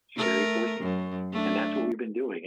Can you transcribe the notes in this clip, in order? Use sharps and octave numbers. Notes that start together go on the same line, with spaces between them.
A3 A#4
F#2
A3 D4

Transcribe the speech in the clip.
security forces. And that's what we've been doing.